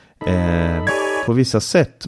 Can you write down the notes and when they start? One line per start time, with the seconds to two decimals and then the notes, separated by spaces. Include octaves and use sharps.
0.21 D#4 A4 B5
0.87 G4 C#5 D5 G#5 G#6